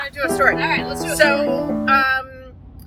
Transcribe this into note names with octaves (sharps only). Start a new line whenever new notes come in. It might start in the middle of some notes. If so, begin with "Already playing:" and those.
E4
E2 G4
E3
E2
E3
A2 E4
D4
E3 B3
D4
A2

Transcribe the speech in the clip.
want to do a story. All right, let's do it. So, um,